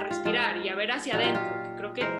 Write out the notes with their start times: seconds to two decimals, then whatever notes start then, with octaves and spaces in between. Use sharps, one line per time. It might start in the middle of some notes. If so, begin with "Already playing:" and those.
Already playing: G#2 G4
0.11 F4
0.25 F3 G#3 B3 F4
1.13 A#2 F#3 A#3 D#4 F#4
1.24 F4 G4
1.35 F4 G4
2.01 E3 G#3 A#4 C5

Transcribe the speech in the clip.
respirar y a ver hacia adentro, que creo que